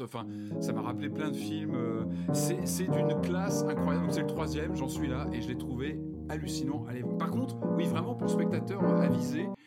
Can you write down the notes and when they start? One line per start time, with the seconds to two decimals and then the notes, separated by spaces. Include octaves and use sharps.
0.21 G#2
0.51 E3 G#3 C#4
0.80 G#2
1.10 E3 G#3 C#4
1.40 G#2
1.69 E3 G#3 C#4
1.99 F2
2.28 D3 G3 A#3 D4
2.58 F2
2.88 D3 G3 A#3 D4
3.17 F2
3.47 D3 G3 A#3 D4
3.77 F2
4.07 D3 G3 A#3 D4
4.36 D#2
4.65 D#3 F#3
4.95 D#2
5.24 D#3 F#3
5.54 D#2
5.84 D#3 F#3
6.13 D#2
6.43 D#3 F#3
6.73 A#2
7.03 F3 G#3 B3 D4
7.32 A#2
7.62 F3 G#3 B3 D4
7.91 A#2
8.20 F3 G#3 B3 D4
8.50 A#2
8.80 F3 G#3 B3 D4
9.09 B2
9.39 G3